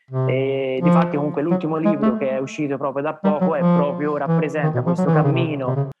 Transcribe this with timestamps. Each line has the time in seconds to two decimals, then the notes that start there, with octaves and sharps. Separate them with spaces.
0.11 C3
0.80 F3
1.50 F#3
1.85 G#3
2.02 A3
3.24 G3
3.41 F#3
3.58 F3
4.28 E3
4.63 D#3
4.74 B2
4.87 F3
4.98 F#3
5.07 E3
5.15 D#3
5.24 C#3
5.32 C3
5.67 C3
5.76 C#3